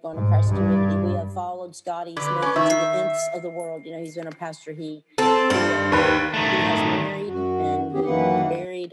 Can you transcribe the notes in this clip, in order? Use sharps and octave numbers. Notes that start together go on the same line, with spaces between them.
G#2
G2
D3 B4 D5
C#4
D#3 E5
C4 A4
G2 C5
D#2 B4
D#3 A3
F#2 F#4
B3 C#4 G4 G#4
F#2 D#3 E3 A#3 B4 F#5